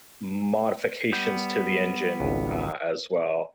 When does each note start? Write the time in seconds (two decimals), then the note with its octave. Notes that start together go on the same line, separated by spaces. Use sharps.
1.13 G3 B3 G6
2.20 G#1 C#2